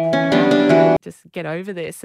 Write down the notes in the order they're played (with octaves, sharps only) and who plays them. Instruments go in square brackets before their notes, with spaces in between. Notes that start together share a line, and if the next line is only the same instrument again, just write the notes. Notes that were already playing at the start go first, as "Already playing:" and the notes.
Already playing: [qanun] E3
C#4
G3 B3 D4
D4
E3 F#4